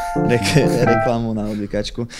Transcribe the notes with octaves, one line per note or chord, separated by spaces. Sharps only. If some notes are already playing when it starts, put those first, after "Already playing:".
Already playing: F5 A5
D3 F3
G2
D3 F3
A2 E5 G5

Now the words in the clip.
rek, reklamu na odvykačku.